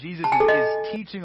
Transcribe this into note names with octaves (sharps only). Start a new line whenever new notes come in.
A5
G#5
A4
D#5